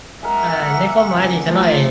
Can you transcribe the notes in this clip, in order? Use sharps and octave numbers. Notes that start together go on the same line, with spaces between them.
G#3 A#4 E5 F#5
G#3 A#3
C#2
F3 A3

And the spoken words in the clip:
อ่าในความหมายที่ขน้อย